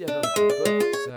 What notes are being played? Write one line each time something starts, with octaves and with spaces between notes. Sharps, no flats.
D4
E5
G#3
D5
G#3
F4
C#5